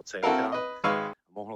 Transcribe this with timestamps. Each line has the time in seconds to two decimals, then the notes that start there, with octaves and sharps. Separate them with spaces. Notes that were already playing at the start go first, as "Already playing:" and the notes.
0.23 C4 E4 F#4 A4 A#4 F5
0.52 B4 D#5
0.84 G#1 G#3 B4 F5 C#6 E6